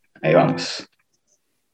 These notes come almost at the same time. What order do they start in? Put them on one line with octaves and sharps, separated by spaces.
F4 C4 E3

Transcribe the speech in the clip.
Ahí vamos.